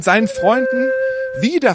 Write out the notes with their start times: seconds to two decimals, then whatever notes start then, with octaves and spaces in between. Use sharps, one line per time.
0.19 C5
0.27 C#5
0.34 C5
0.51 C5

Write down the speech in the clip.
seinen Freunden, wie der